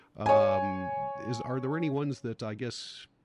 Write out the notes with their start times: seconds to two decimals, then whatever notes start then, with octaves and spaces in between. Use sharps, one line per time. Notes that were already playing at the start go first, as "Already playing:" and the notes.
0.26 C#5 G#5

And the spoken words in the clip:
um, is are there any ones that I guess